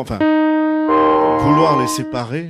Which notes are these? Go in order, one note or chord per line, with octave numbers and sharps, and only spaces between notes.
D#4
D#2 C6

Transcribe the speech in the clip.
enfin, euh, vouloir les séparer